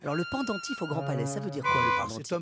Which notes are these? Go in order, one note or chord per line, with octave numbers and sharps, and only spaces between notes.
F6
C#3
F2 B4 C6 D6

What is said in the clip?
Alors, le pendentif au Grand Palais, ça veut dire quoi, le Alors, pendentif c'est un